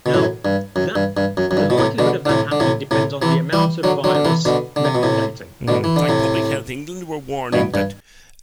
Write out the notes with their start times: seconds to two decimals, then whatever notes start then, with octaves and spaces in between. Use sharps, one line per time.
0.06 B2
0.14 F#2 A2
0.45 G2
0.76 F#2
0.96 G2
1.17 G2
1.37 F#2
1.51 F#2
1.57 G2
1.70 B2
1.78 A2 C3
1.99 B2 D3
2.25 D3
2.29 A2 C3
2.52 D3
2.60 A2 C3
2.91 A2 C3
3.22 C3 E3
3.53 E3 G3
3.83 D3 F#3
4.04 D3 F#3
4.15 D3
4.25 C3 E3
4.45 B2 D3
4.76 D3
4.85 C3
4.95 B2
5.03 A2 C3
5.68 B2 D3
5.84 E3
5.96 D3
6.09 A2 C3
7.53 G2 B2
7.74 G2